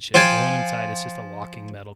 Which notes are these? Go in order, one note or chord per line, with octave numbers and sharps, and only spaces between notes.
F3 F4 G5 G#5